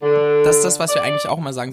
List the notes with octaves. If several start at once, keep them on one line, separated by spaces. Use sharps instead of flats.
D3
D5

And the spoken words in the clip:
das ist das, was wir eigentlich auch immer sagen.